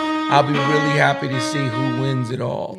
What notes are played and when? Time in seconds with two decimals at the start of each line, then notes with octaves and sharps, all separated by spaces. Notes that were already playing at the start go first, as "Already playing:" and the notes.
Already playing: D#4
0.54 C#4
1.31 D#4
1.71 D#4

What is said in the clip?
I'll be really happy to see who wins it all.